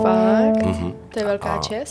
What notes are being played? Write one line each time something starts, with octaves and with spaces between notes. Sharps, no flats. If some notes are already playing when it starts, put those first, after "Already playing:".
Already playing: A3